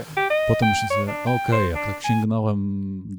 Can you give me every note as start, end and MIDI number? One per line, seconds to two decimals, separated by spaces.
0.17 0.29 67
0.30 0.60 75
0.62 0.87 79
0.90 1.02 73
1.08 1.23 62
1.27 1.52 79
1.52 1.66 72
1.75 1.96 62
2.04 2.21 80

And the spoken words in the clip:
Potem myślę sobie, okej, okay, jak tak sięgnąłem